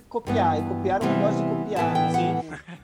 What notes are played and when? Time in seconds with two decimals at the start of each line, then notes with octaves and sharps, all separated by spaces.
0.27 G2 E3 B3
1.01 C3 E3 G3 B3
1.76 A2 E3 B3 A5
1.95 G5
2.14 F#5